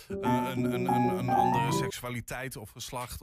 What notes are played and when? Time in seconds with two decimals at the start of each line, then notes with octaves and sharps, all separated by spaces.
0.10 G3
0.25 B2 A5
0.41 F#3
0.57 B2
0.73 F#3
0.88 B2 G#5
1.04 F#3
1.20 B2
1.28 G5
1.35 F#3 G#5
1.44 A5
1.52 C#3 A#5
1.68 E3 B5
1.72 G3